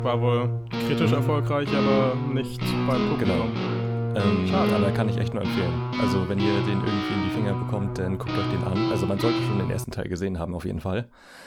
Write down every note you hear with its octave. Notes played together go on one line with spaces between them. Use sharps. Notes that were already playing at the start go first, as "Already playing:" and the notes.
Already playing: A#2
A#2 A#3
B2 G#3
B2 F#3
G#3
A#3
A#2 F#3
G#3
A#2 G#3
B2 A#3
B3
B2 E4
D#4
B2
B2 D#4
E4
D#4
B2 E4